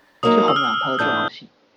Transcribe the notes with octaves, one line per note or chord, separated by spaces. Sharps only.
F#3 A#3 D#4 D#6
E6
F6
E6
F6
G#2 E3 A3 D4 G6